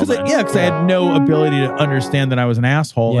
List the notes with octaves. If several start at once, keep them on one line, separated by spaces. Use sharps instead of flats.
C#4
F#2 C#3 G#3 C#4
C#4
F#4
C#2 C#3 F#3 F#4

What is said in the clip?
'Cause I- then. yeah, because I had no ability to understand that I was an asshole Yeah.